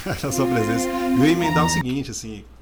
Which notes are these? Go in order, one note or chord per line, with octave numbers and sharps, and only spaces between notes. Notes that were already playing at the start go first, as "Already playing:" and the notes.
C4 F4
E2 A#5